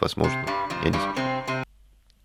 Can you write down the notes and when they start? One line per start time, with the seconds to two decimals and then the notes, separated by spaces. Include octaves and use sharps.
0.24 C3
0.47 G2 G3
0.70 F2 F3
0.93 G2 G3
1.16 C3 C4
1.48 C3 C4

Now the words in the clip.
возможно, я не слышал.